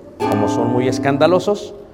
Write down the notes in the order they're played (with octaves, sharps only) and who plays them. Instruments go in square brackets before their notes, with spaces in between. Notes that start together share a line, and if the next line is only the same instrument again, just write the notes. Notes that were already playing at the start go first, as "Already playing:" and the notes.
[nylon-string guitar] A2 C4 D4 G#4 G5 A5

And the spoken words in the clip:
como son muy escandalosos,